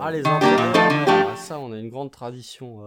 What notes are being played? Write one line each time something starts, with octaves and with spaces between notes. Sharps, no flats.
D#3
G3 A#3 D4 G4
A#2
F3 A3 D#4 A4
D3
F3 A3 D4 G4